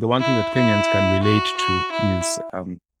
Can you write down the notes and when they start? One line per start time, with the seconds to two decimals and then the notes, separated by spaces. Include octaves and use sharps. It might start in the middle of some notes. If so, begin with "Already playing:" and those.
0.19 E4
0.54 E4
1.23 F#4
1.57 F#4
1.92 E4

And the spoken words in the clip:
the one thing that Kenyans can relate to is um,